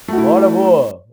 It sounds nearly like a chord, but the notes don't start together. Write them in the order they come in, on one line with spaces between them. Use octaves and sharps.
A3 F#4 E4